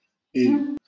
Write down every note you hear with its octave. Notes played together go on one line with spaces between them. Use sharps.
C4
D4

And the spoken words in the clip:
Et